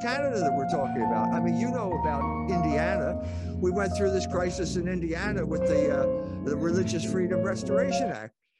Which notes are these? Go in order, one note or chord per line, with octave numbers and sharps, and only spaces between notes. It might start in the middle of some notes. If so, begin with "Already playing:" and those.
Already playing: A#2 F3 C4 F5
A#2 C#5
F3 C4 F5
A#2 F#5
F3 A#3 A5
A#2
F3 A#3
D#2 A#5
D#3 A#3 C#6
D#2 F5
D#5
D#3 A#3
D#5
F2
C#3 F3 A#3
F2 F5
D#5
C#3 F3 A#3
F5
C2 C#5
C3 D#3 F#3 A3
C2
C3 D#3 F#3 A3
F#2 C5
C5
C#5
D#3 A3 C4
C5
F#2
D#3 A3 C4
A2
F#3 A3 C4
A2 C#5
C#5
F#3 A3 C4
C#5
F5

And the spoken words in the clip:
Canada that we're talking about. I mean, you know about Indiana. We went through this crisis in Indiana with the, uh, the Religious Freedom Restoration Act.